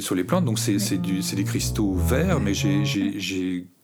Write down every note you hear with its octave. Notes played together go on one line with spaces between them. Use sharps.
A#2
F3
A#2
B1
E2
C#3
C#3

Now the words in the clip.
sur les plantes, donc c'est des cristaux verts, mais j'ai